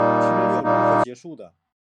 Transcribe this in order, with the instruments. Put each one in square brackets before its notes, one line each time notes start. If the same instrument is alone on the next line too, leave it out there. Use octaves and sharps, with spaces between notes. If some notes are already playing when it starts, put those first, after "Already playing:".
Already playing: [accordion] A#2 G3 A#3 D#4
A#2 G3 A#3 D#4